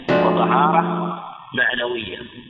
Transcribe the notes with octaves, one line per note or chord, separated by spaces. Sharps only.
F3 G#3 A3 C4 D4 F#4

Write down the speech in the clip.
وطهارة معنوية.